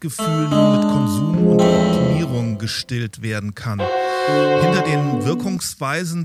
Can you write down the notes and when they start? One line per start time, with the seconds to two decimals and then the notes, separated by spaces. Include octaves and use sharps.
0.19 A3
0.52 G#3 D4
1.34 F3 G#3
1.59 E2 A2 C4
3.79 F#4 C5
4.28 D3
5.12 B3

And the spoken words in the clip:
Gefühl nur mit Konsum und Optimierung gestillt werden kann. Hinter den Wirkungsweisen